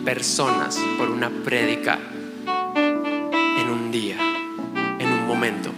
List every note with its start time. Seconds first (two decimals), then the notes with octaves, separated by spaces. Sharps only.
0.47 F#4
0.75 E4
1.61 D4
2.47 F#4
2.76 D4
3.04 D4
3.32 E4
4.18 E4
4.76 G4
5.04 A4
5.33 G5